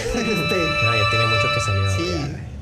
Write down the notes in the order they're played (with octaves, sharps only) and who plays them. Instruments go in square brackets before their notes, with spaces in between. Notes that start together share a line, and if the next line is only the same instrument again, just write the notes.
[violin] D5 E6